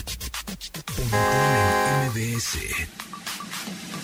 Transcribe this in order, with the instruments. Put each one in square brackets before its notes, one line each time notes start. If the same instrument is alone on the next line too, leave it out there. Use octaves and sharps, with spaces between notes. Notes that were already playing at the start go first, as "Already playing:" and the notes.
[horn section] G#3 C4 F#4 G5